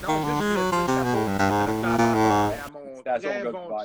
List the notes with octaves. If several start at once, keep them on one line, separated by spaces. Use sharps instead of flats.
D#3
D3
G#3
F#3
F3
C3
B2
A2
G2
G2
G#2
A2
A#2
A#2
A2
G#2